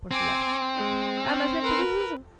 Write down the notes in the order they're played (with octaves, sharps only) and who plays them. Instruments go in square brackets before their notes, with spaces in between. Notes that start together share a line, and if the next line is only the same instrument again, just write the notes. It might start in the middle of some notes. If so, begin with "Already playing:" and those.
[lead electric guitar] C4 [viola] G#5 D6
[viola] G#3
C#4
A#4 B4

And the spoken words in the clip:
por su lado. Ah, más bien, pues es eso.